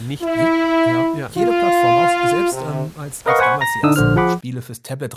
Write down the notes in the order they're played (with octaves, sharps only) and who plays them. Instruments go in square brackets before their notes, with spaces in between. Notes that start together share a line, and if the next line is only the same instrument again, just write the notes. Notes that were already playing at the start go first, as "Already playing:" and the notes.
[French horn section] E4
F4
C3
[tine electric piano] A#4 B4 D#5 F5 F#5 C#6
C5 F#5 G#5 B5 C#6
A#5 A#6
D3 D4 D#4 D#6 E6
A#1 D3 C5 F6
F3 G#4 F#5 B5 D6